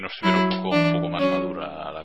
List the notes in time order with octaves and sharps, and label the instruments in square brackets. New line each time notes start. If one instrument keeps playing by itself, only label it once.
[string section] F#3 [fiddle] E4
[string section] E3 [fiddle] D4
[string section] F#3 [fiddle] C#4